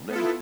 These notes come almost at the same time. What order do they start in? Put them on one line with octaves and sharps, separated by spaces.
B3 A4 F4 E4